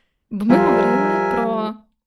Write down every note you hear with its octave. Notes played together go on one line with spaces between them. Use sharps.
F3 G3 F4 A#4 E5 G#5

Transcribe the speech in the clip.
Бо ми говорили про